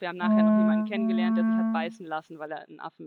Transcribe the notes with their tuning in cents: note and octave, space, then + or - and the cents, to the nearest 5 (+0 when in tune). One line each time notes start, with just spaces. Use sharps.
A3 -45
A3 +25